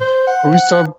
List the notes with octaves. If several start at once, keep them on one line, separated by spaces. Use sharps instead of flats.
C5
F#5
F#5